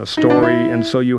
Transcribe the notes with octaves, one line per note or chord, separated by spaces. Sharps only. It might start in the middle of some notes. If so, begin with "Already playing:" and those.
D#4
E3
D4
D#3
E4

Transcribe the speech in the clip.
a story. And so you